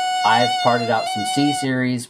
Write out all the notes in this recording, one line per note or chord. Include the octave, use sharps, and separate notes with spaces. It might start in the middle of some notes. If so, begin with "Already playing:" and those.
Already playing: F#5
F5
F#5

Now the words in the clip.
I've parted out some C series